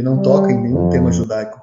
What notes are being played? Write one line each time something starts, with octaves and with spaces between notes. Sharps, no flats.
G3
F2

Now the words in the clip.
não toca em nenhum tema judaico,